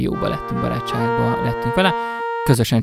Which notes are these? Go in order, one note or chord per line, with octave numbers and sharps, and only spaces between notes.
A#2 G4
A#3
G4
A#2
G#4
A#3 A#4
A#2
A#3
A#3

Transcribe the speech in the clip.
jóba lettünk, barátságba lettünk vele. Közösen